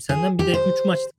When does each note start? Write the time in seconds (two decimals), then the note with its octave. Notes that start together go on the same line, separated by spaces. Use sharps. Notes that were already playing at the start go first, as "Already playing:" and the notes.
0.09 G#4
0.39 G4
0.54 C5